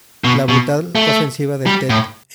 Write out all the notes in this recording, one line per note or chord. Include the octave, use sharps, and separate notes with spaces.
B2
B2
A3
G3
A2